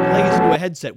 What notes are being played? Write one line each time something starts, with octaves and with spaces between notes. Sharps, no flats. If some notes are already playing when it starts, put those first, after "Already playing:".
Already playing: E2 B2 F#3 C#4
B2 A3 F#4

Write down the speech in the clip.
plays into a headset.